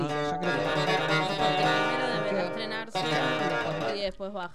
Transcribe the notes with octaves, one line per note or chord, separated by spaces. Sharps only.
D3
A#2
G2
C3 D#3
D3 F#3
F#3 A3
C3 D#3
D#3 G3
F#3
G3
D3 F#3
D3
C3 D#3
F#3
D#3
D3
C3 D#3
D3
A#2
A2
G2
A2